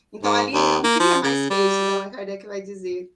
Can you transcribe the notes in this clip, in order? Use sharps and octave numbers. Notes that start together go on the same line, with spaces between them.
G#2
D#2
A#3
F3
C#3
G3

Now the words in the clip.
Então, ali ele não cria mais peixes, Allan Kardec vai dizer.